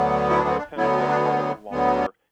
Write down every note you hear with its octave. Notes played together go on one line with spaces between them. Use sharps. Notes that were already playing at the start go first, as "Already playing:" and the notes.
Already playing: D2 D3 F#3 B3
E4
D4
C4
D4
D2 D3 F#3 B3 E4
D4
D2 D3 F#3 B3